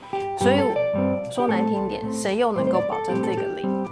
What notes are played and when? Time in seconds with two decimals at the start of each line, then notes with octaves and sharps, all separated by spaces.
0.13 G4
0.41 G2 G3 C4 G4
0.58 A4
0.76 D5
0.93 G2 G3 C4
1.40 G4
1.48 A2 A3 C4 A4
2.01 A2 A3 C4
2.56 A2 G3 C4 C5
2.67 C5
2.74 D5
2.92 A4
3.09 A2 G3 C4 G4
3.23 A4
3.37 G4
3.63 G3 C4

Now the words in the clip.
所以说难听点，谁又能够保证这个灵